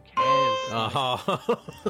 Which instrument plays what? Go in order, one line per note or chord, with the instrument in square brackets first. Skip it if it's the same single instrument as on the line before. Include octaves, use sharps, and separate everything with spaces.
[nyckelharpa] C5 [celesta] C6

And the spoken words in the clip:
cares? Oh,